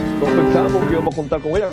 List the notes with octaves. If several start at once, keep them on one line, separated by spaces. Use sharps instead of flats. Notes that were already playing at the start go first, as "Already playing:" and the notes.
Already playing: F#2 D#3 A3 D#4
C3 G3 C4 G4
G2 D3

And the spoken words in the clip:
no pensábamos que íbamos a contar con ella.